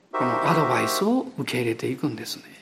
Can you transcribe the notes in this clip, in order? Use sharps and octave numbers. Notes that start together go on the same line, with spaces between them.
D#4 F#4 G4 A#4 C5 E5